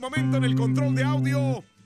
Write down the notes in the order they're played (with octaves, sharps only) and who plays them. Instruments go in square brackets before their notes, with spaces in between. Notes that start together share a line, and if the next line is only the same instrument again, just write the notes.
[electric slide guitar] C3